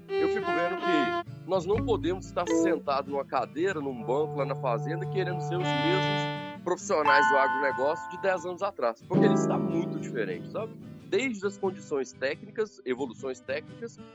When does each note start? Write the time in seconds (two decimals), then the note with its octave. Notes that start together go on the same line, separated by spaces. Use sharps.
0.10 G4
0.45 F4
0.80 F4
1.74 G1 G#2 C#4
2.47 E4 A4 B4
3.88 D3
5.61 D4
7.05 A5 C6 F#6
9.14 D#3 F#3 G#3 C#4 E4 G4